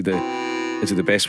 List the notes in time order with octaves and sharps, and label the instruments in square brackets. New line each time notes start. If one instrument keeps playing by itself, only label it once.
[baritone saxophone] B2 [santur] C4 E4 G#5